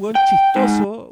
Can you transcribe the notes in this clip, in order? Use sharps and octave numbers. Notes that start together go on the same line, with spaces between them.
G5
G#2